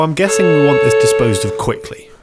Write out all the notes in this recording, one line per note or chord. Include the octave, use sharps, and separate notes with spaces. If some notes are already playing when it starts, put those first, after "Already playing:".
A4 C#5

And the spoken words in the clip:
I'm guessing we want this disposed of quickly.